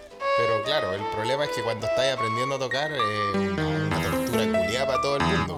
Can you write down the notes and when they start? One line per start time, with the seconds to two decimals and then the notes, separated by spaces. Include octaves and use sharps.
0.22 C#5
0.65 D#5
1.02 A4
1.42 B4
1.83 E5
2.18 C#6
2.71 A#6
2.99 D6
3.34 G3
3.58 D#3
3.91 E2
4.12 C4
4.33 A3
4.54 E5
4.95 D6
5.20 E2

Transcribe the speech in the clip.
pero claro, el problema es que cuando estáis aprendiendo a tocar es una, una tortura culiada para todo el mundo.